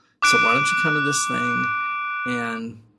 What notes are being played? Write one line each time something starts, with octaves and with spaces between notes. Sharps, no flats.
D6 F#6 D7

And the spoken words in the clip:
So why don't you come to this thing, and